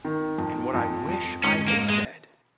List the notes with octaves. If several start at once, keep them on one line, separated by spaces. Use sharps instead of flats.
D#3
F2
F2
F2
G#2 C#4
A#3
G#2
G#3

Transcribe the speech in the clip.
And what I wish I had said